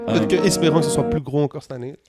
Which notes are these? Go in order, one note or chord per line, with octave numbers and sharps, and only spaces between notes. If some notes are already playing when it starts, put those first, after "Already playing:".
Already playing: A#3
D#3
D#3
F#3
A#3
A#3
A#3
A#3